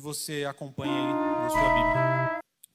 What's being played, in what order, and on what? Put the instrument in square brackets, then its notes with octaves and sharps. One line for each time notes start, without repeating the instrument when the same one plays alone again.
[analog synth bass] D4 [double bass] D#4 [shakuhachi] F4
[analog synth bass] E1 [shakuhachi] E5 [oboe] B5
[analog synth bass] C3 [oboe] E4